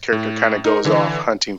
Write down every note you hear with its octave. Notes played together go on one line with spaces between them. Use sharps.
A2
D#4 A#4
D3 E3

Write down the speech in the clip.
character kind of goes off hunting